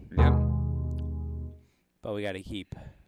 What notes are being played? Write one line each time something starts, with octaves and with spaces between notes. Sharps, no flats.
D#2 B2 G#3